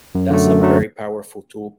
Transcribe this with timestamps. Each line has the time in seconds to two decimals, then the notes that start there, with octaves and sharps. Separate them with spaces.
0.15 F#2
0.30 D3 F#3 A3
0.46 F#2
0.61 D3 F#3 A3